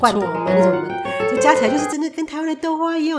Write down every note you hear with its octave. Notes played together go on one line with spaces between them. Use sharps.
A#4
G#3
F#3
F4
F#5
G5
C#5
A4
C5
B4
G5
G#4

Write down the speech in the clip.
罐头嘛，那种嘛，所以加起来就是真的跟台湾的豆花一样。